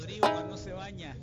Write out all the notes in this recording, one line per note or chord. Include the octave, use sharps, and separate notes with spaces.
D#4 E4 G#4